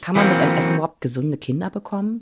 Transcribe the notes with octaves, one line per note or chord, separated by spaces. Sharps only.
E3 F#3 A#3 C4 C#4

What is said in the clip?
kann man mit MS überhaupt gesunde Kinder bekommen?